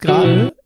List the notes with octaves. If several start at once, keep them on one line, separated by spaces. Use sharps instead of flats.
F#3 F#4
B2 E4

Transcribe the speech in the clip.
gerade,